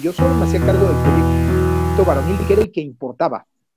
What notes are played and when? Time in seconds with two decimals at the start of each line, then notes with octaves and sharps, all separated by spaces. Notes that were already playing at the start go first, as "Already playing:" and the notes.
0.19 E2
0.62 B2
1.05 E2
1.48 F#3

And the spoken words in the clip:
yo solo me hacía cargo del proyecto varonil, que era el que importaba.